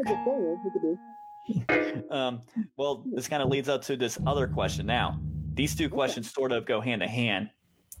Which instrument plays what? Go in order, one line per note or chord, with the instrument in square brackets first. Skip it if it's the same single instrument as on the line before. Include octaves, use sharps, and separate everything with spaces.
[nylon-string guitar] A#3 A5 [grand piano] G#5
[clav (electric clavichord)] D4 D#4 F4 G#4 B4 C5
[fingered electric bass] D2 G2 D#3 F#3